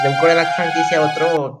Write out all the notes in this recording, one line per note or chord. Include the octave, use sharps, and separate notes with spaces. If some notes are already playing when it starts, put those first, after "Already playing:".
Already playing: F5 G5
F#5 G#5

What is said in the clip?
de un coreback franquicia a otro,